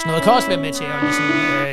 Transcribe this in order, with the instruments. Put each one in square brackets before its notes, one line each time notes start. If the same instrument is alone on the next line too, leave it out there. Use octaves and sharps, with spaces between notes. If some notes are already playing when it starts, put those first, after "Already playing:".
Already playing: [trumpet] E4
[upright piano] C#4
C#4
[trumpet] B3
[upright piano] D4
E4